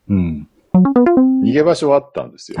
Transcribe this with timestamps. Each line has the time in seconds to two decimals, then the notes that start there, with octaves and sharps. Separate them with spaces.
0.74 F#3
0.85 C#4
0.96 B3
1.06 F4
1.17 C4